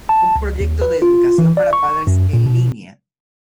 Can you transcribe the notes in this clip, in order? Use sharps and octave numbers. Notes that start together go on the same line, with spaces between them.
A5
C#2
D#2
B4
F4
E3
D5
C#6
F#2
A#2
B2